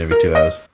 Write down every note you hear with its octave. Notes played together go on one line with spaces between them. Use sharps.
A#4
D#5